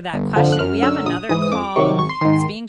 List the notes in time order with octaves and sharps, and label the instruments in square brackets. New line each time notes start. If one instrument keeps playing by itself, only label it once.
[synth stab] G1
F2 D3 F3
F#6
F#2 F6
D3 F#3 E6
A#1 D#6
G#2 E3 D#6
D#6
F2 D6
C3 D#3 F#3 C#6
G#1 C#6
C6
G#2 D#3 C6
C6